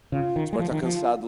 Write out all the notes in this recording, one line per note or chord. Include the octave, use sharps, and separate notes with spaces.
C#3 F4
D#3
G#3
F3
D#3
F3 F4